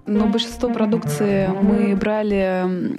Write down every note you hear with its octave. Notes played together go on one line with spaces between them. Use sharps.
A#3
A#3
A3
F3
D3
F3
G3
A3
A#3